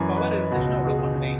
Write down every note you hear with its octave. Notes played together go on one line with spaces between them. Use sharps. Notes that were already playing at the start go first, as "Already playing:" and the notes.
Already playing: F#2 E3 G#5 B5
B4 D#5
C#2 B2 F#4
G#4
G#4